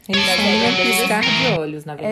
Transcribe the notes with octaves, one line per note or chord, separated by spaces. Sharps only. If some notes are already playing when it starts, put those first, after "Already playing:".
C#5 A5
F#3
E3 A#4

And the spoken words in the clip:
Ele some num piscar de olhos, na verdade.